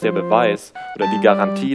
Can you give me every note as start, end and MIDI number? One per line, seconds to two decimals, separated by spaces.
0.02 0.55 53
0.02 0.55 72
0.75 0.94 78
1.02 1.67 55
1.02 1.20 81
1.27 1.58 74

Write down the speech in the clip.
der Beweis oder die Garantie